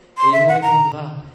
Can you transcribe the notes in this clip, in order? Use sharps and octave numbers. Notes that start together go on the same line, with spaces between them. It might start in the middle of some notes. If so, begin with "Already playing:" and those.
C6
E5
F#5
A#5